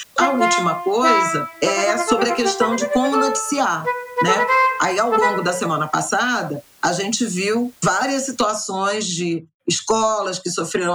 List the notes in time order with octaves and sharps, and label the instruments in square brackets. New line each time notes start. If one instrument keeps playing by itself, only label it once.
[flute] F4
F4
E4
E4
F4
F4
F4
A4
G4
F4
G4
B4
C5
D5
D5
D5
A4
B4
B4
A4
B4
C5
A4
B4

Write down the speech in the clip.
A última coisa é sobre a questão de como noticiar, né? Aí, ao longo da semana passada, a gente viu várias situações de escolas que sofreram